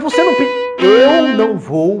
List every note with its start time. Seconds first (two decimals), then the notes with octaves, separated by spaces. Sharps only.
0.11 B4
0.78 C4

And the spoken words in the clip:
você não eu não vou